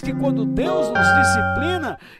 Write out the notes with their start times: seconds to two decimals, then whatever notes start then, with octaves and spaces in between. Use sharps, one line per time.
0.03 D3 F3 C4
0.63 F#4 G#4 A#4 D#5
0.95 G1 F#2 C#5 G5 F6 G6